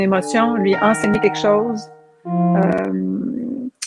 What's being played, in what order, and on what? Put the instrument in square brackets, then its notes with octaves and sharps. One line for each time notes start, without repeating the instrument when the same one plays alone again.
[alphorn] D3 [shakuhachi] G#5
[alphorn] D#3 [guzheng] A#4 [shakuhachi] F#5
[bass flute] F3 [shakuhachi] E4 [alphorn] F4